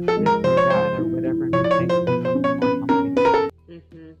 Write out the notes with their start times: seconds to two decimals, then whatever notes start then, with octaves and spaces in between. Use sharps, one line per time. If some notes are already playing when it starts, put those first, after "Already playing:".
Already playing: F3
0.08 A4
0.17 G#3
0.26 A#4
0.44 F3 C5
0.57 C#5
0.70 G#3 C5
0.98 E4
1.25 E4
1.53 F3 C#5
1.64 D5
1.71 C#5
1.80 F3
1.89 C5
2.07 B2 B4
2.25 C5
2.35 C#4
2.44 C#5
2.62 C#4 B4
2.89 C#4 A#4
3.16 C#4 B4
3.25 A#4
3.34 A4